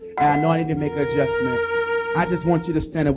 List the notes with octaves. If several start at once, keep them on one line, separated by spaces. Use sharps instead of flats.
F#5
A#4